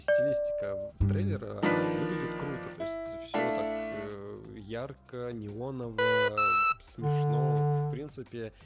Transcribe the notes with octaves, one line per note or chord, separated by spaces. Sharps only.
D5
G2
D#3 F3 A#3 D4 B4 B6
E4
A3 D4 E4 E5 F5
B4
E6
D3